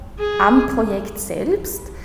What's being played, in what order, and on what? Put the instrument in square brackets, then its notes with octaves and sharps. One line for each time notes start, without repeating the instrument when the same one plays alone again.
[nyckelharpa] G#4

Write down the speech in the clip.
am Projekt selbst